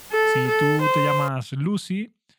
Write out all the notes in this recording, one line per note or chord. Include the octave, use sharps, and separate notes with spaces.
A4
A4
C5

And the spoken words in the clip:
Si tú te llamas Lucy,